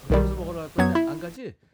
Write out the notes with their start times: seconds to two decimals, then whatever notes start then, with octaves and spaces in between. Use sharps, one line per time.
0.10 B1 D#3 G3
0.78 F#2 F#3 B3 G#6
0.95 E4